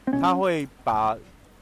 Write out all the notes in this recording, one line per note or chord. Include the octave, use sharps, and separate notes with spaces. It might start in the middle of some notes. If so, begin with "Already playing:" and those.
C4
C2 B2 C#4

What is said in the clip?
他会把，